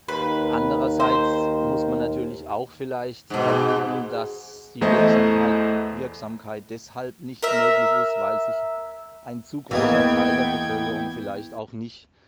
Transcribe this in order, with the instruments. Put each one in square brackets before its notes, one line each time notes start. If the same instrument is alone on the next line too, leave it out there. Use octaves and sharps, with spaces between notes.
[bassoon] D#2 [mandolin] B4
[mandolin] C5
[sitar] G#2 B2
[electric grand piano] E2 E3 A3 E4 C5 D#5
[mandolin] A#4 E5
[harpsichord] E2 A#3 D#5 [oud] E3 [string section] B3 G5 G#6